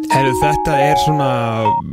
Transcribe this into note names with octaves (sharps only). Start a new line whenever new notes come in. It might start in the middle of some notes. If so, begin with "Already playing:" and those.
Already playing: D#4
A#5
F#4
G#5
C#5 G#5
F#5
G#5
C#5
A#5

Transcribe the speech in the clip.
Herru, þetta er svona